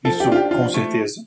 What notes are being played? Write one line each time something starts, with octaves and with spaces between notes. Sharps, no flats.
F3 A4
G4
D4 F4
G4
F3 F4
A3